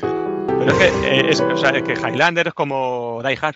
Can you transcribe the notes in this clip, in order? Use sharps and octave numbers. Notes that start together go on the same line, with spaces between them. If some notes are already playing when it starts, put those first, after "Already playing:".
E3 F#4 G#4
G3
C3 G4 A4
G3 A#4 C5
G3
E3
E3 B4 C#5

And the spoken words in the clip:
hechicero. Pero es que, eh, es, o sea, es que Highlander es como Die Hard.